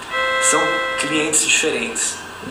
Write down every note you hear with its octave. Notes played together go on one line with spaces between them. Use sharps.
C5 E5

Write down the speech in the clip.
são clientes diferentes,